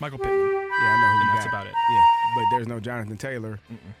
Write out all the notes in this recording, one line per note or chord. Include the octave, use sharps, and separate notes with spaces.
G4
B5 G6
A#5